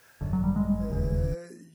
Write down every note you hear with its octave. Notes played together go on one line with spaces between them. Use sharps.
G#1 F#2 D3
F#3
G3
G#3
E1 D#2 C#3